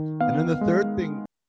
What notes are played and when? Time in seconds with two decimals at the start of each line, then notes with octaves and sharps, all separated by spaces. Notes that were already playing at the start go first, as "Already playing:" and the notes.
Already playing: D#3
0.21 B3 F5
0.61 G#3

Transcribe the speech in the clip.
And then the third thing